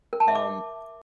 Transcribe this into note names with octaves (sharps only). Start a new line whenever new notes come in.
A#4
A5
E5
D6